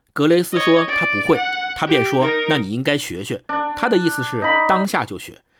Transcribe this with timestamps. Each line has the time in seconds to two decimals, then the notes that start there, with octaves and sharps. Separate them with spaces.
0.53 C#5 D#5
0.88 D5
1.35 F#5
1.87 G4
2.21 D#4 A#4
3.49 D4
4.42 D#4 B5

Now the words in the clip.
格雷斯说他不会，他便说那你应该学学。他的意思是当下就学。